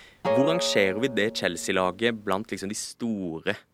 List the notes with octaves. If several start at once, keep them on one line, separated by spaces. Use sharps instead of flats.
A#3 G#4 C#5 D#5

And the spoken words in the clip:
Hvor rangerer vi det Chelsea-laget blant liksom de store